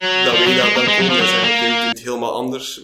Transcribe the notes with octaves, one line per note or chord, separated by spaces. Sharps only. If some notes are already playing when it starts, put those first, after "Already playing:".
Already playing: F#3
F3
F#3
G#3
A#3
G#3
F#3
F3
F#3
A#3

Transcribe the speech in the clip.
dat wij daar dan komen en zeggen, oké, we doen het helemaal anders.